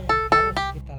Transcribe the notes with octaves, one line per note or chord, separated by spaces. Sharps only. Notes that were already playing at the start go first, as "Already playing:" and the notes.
A4
A4
G4